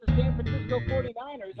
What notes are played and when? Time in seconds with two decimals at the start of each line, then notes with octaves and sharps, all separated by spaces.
0.07 F1 E2 D#3 A#3
0.46 G#2 D3
0.69 A#2
0.87 F2 A#2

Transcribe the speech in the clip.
the San Francisco 49ers.